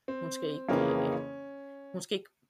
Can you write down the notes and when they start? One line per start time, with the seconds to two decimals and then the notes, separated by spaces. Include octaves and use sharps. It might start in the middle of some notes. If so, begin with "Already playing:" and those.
0.08 C4
0.69 F2 C#3 E3 A#3 C#4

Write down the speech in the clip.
hun skal ikke, øh, hun skal ikke